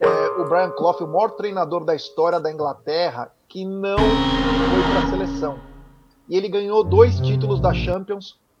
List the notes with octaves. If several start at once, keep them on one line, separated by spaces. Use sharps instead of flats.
G#4 A#4 C#5 C6 D6 D#6
D#1 E2 C#3 C4 A#4
F#2
C3
A#1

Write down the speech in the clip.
É, ah. o Brian Clough, o maior treinador da história da Inglaterra, que não foi para a seleção. E ele ganhou dois títulos da Champions